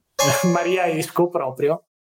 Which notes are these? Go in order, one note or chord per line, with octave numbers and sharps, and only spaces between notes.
C#5 D5 G#5 C6 C#6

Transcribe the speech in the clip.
Maria esco proprio.